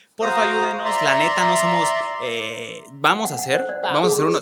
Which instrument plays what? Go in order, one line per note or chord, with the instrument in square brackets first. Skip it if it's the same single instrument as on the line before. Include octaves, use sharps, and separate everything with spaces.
[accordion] F#4 C5 F5 A#5 D#6
D5 E5 A#5 C6
[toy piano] F#5
F#5
F#5
C5
D5
F#5
G#4
G4